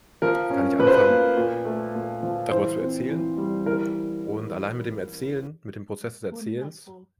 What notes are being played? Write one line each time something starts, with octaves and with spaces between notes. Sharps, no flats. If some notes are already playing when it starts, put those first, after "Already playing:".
F3 A#4
C#4
F3 B4
C5
B4
A#3
A#2
A3
A#2
F3
E3 C5
C4
E3
G3
E3 A#4